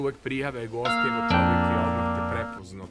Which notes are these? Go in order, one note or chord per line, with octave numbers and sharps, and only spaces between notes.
A#3 F5 E6 F6
F2 D4 G5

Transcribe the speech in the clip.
uvek prijave gosti, evo čovek je odmah te prepoznao